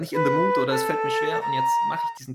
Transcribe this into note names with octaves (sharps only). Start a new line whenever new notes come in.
B4
A4
A#5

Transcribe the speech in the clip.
nicht in the mood oder es fällt mir schwer und jetzt mache ich diesen